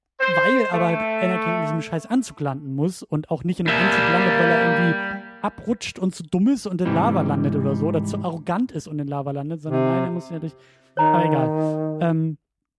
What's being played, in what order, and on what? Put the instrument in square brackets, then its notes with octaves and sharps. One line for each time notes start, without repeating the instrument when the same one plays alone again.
[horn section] C5
A3
[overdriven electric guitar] G3 E5 [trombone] A#3
[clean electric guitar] G#2 C3 E3 G3
[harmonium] C3
[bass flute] D#3 [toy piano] C#5 A#5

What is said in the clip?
weil aber Anakin in diesem scheiß Anzug landen muss und auch nicht in einem Anzug landet, weil er irgendwie abrutscht und zu dumm ist und in Lava landet oder so oder zu arrogant ist und in Lava landet, sondern nein, er muss ja durch. Aber egal. Ähm,